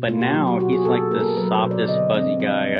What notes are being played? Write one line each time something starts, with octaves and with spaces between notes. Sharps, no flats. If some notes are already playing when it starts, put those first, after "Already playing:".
Already playing: B2
A#3 F4
G4
F#3 G4
F#4
B2 F#4
G#4
B2 A4
A#3 A#4
A4
A#4
F#3 B4
C5
B2
D5
D3 D#5
C4 D#5
G3 D#5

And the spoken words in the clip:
But now he's like the softest, fuzzy guy.